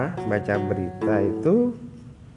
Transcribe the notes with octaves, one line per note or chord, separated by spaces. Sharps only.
F#3
F#3
A2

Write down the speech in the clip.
baca berita itu